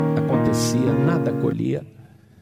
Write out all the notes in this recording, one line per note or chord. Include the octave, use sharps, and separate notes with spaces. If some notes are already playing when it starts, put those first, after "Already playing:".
Already playing: D#3 A#3 C#4
A#2 A#3 D#4
C#3 A#3 F4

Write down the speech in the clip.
acontecia, nada colhia.